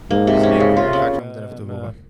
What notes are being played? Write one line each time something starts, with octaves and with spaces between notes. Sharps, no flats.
G#2 A#3
C3
C#4
C#3
F4
C#3